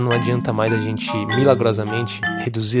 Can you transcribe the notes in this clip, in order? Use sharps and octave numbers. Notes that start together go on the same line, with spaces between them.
E3 G3 G#3 C4
A3 B3 F#6 G6
D5 G#5 A#5 C#6 D#6
G#2 G3 F#4 G4
F#5 G#5 C#6 F#6
F3 G#3 E4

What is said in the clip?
não adianta mais a gente milagrosamente reduzir